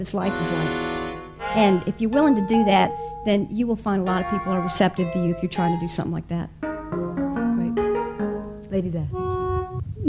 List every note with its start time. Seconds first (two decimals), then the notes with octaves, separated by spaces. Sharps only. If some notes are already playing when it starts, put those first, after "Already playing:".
0.21 E2 F#3 D4 F4
1.39 G#3 A#3 C5
2.13 A#4 A5
2.54 G#5
4.06 F4 A#4 F5 G5 C#6
4.98 C5 E5
5.56 G#4 G#5 A#5
6.63 D#4
6.92 F3
7.17 C#4
7.36 A#3
7.77 G#4
7.95 A#4
8.19 G#3
9.13 F#4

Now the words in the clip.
his life is like. And if you're willing to do that, then you will find a lot of people are receptive to you if you're trying to do something like that. Great. Lady there, thank you.